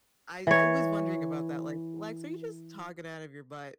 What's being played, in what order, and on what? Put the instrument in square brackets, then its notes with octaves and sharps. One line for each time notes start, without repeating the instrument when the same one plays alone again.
[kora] E3 C#5